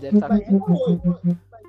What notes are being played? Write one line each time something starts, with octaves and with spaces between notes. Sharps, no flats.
G#3
G#3
G3
F3
F3
F3
F3